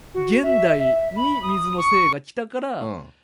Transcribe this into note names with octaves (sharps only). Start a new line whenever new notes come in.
F#4
E5
E5
B5
D#6
C#6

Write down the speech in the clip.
現代に水のせいが来たから、うん。